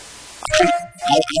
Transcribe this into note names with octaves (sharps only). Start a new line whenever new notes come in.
D#5
F5
F5